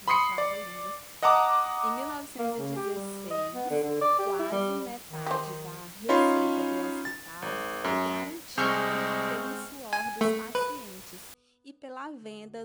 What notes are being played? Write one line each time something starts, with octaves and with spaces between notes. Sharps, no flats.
B5 C6 D#6 C7 C#7
D5
D#5 F#5 A5 A#5 D6 D#6
A#3
C#3
G4
G3
D#5
B3
D3
D3
D5
G4
E4
G3
D#3
G4 C5
C#4 D#4 F4 C#5 B5 C6
A6
G#1
F#2
C2 G#3 C4 G#4 C#6 E6 F6 G6
G#5
A3
B4